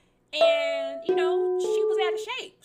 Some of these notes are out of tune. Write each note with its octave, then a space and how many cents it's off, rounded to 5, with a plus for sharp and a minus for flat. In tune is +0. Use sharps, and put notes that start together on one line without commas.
E5 +5
F#4 -25
A4 -35